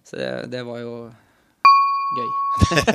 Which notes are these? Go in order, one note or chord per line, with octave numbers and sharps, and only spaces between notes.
C#6